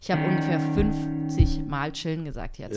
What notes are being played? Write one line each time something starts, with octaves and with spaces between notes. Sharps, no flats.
D#3 C#4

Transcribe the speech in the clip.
Ich habe ungefähr 50 Mal chillen gesagt jetzt.